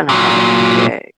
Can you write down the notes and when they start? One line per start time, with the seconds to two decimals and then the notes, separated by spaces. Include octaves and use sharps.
0.09 A#2 F#3